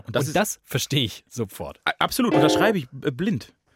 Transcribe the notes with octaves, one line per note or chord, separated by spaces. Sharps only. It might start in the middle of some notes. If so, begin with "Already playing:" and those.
A2 F3 D#4 F#4 G#4